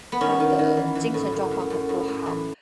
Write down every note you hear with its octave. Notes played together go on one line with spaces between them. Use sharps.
B3
D#3 C#4
D#3
D#3
E3
E3
A2
F#2
F#2
F#2
A2
A2
E3